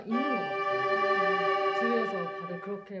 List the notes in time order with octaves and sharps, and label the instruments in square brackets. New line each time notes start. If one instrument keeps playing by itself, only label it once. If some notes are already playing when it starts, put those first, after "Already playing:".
[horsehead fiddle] G4 D5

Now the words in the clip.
있는 것 같아요. 음. 주위에서 다들 그렇게